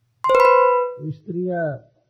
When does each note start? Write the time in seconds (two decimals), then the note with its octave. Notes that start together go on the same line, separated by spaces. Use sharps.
0.24 C6
0.30 C5
0.35 B4
0.40 B5
0.45 B4